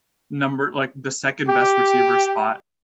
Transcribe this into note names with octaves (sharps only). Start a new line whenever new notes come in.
G4